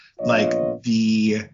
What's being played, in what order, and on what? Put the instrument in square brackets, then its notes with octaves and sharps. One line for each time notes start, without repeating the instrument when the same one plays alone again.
[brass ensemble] A#1 B3 F4 C#5 D#5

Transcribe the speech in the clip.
like the